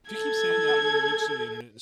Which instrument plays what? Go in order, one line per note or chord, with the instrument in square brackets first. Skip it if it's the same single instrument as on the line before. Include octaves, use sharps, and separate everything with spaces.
[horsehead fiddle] A4 [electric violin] G#6